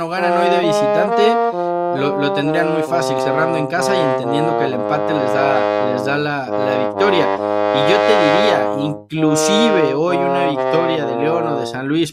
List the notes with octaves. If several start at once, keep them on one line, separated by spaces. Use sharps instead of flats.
F3
G#3
A#3
F3
G3
D#3
C3
C3
A#2
G#2
G#2
G2
G#2
D#3
C#3
C3
A#2